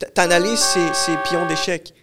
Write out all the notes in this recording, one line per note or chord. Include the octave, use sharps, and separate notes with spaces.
D4
G4 C#5